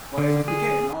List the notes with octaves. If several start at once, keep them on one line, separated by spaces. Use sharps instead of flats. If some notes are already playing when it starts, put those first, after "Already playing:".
D3
G#4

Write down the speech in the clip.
Por eso es Piqué, ¿no?